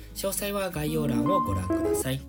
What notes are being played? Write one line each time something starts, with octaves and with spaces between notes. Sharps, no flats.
A#3
D4
C6
F#2
E4
G#4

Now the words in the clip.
詳細は概要欄をご覧ください。